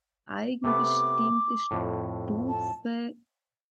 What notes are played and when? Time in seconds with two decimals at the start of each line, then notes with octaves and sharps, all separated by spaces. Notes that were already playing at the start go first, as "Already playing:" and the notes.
0.64 C3 A3 B3 D6
1.71 F2 A2
2.48 A5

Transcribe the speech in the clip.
eigenbestimmte Stufe